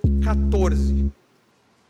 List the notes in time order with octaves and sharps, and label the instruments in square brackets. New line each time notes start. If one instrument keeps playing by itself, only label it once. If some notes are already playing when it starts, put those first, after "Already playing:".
[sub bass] C#2